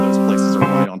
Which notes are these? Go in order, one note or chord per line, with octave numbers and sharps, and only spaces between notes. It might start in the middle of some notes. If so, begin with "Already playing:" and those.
Already playing: G3 C4
C#3 G3 C4 C5